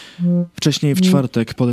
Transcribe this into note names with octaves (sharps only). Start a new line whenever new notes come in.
F3
F#3